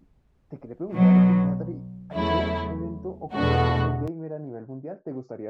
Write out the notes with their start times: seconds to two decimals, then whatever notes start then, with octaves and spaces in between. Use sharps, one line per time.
0.93 B1 B2 F#3
2.14 E2 C#3 F#3 A3 E4
3.34 E2 B2 A3 D4 F#4